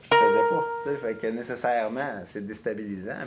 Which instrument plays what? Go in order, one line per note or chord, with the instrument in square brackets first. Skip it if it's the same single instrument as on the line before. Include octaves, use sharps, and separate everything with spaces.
[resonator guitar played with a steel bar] A#4 A#5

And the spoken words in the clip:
faisais pas. Fait que nécessairement, c'est déstabilisant.